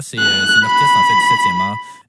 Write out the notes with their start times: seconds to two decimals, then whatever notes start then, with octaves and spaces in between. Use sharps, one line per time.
0.19 F#6
0.65 B5